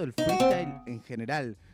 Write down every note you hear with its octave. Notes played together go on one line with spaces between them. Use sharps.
D#4
F#4
C4
C#3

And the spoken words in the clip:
del freestyle en general.